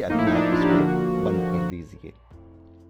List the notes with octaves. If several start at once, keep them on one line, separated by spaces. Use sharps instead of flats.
A2 F3 A#3 D#4
E4
D#4
D4
D#4
F4
G4
F#4
D3 F3 A#3